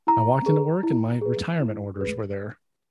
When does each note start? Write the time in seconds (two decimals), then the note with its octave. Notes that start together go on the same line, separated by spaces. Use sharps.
0.07 E4 A#5
0.46 G#4 B4
0.83 E4
1.21 G#4 B4
1.60 E4
1.97 G#4 B4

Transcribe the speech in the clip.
I walked into work and my retirement orders were there.